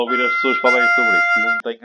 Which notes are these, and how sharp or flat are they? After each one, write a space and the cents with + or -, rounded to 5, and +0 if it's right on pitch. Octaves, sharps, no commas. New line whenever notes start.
F5 -25
F5 -5